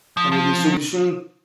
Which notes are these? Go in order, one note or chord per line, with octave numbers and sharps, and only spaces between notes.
F3
F3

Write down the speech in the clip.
Il y a des solutions